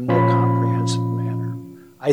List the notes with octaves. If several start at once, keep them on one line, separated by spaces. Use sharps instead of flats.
A#2 F3 C#4 F4 B5